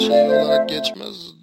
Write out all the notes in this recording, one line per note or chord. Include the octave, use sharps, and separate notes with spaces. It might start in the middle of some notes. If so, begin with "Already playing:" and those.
Already playing: A3 C4 F4 A4
D5 F5
C5 E5
C5 E5